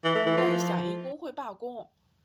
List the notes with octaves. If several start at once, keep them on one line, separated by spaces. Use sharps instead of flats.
E3
A3
E3
F3